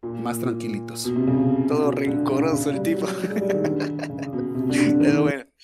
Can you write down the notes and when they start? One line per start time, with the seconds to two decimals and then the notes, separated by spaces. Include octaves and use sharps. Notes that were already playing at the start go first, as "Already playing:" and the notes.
0.03 A#2
1.04 B2
1.16 C3
1.27 C#3
1.84 B2
2.07 D3
2.29 C#3
2.52 C#3
2.74 G3
2.97 F#3
3.19 G3
3.30 G#3
3.41 G3
3.53 D#3
3.64 D3
4.10 C#3
4.33 B2
4.55 C3
4.69 D3
4.85 D3
5.00 D#3